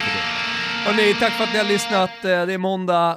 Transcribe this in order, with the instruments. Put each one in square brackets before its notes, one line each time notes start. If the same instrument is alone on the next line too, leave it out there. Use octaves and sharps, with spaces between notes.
[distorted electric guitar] A#3 A4